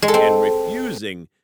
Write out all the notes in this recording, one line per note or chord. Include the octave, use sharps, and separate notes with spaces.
G#3
A4
C4